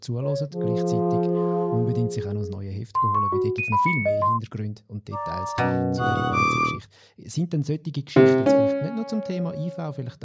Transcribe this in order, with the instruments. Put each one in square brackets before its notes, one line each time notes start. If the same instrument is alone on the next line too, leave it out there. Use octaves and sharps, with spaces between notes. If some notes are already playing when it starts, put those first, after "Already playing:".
[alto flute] C#5
[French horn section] F3 [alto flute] G#4
[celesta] C6
C#6
F#4
D#7
B5
C#7
D#5
C6
[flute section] D5 A#5 D6
[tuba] F#2 [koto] B2
[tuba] D#1 [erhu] F#5 [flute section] C#6 D#6
[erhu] D6
[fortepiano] C3
C#4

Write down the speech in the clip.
zuhören, gleichzeitig unbedingt sich auch noch das neue Heft holen, weil da gibt es noch viel mehr Hintergründe und Details zu dieser ganzen Geschichte. Sind denn solche Geschichten jetzt vielleicht nicht nur zum Thema IV, vielleicht